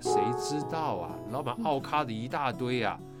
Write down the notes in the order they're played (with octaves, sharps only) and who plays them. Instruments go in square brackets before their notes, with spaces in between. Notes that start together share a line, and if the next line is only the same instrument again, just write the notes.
[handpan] F#4 G#4 A4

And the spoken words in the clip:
谁知道啊？老板奥咖的一大堆啊。